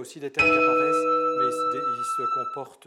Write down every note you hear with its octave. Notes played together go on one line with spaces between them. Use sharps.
D#3 B4 E5 E6 D#7